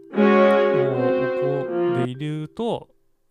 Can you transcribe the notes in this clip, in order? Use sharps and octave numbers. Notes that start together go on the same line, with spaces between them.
G#3 C#4 F#4 C#5
C4 F#4 C5
F3 A#3 F4